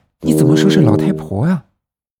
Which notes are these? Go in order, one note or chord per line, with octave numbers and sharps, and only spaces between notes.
D#2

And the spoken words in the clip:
你怎么说是老太婆啊？